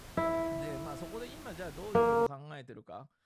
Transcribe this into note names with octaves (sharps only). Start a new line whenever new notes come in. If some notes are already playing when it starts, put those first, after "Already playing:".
E4
A#3